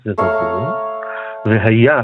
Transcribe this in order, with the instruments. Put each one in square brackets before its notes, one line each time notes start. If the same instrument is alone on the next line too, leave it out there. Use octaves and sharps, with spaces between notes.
[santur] A3 C#5 F5 A#5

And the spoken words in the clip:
ורבים, והיה